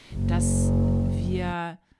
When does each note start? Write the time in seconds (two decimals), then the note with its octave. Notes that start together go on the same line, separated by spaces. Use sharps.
0.14 F#1